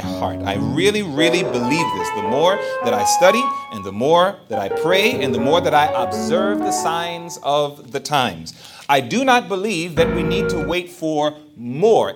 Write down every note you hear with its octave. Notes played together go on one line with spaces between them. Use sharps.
F#2
C#3
B2
G3
C#2
A4
B5
A4
E2
C5
B3
G#5
C#6
G5
A#4
G#3
C3
F#2
F#5
C#5
F#4
A3
D#4
F#4
A5
A1 F#2 A2 F3 F#3 A#4